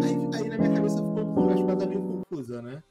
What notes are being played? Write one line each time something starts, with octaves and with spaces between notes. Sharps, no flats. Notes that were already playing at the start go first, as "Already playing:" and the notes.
Already playing: C#3 F3 A#3 D4
E3 G#3 C#4
F#3 B3 D4 G4